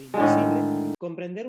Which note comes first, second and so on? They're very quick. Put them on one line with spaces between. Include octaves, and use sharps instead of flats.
G#3 D3 A2 D#3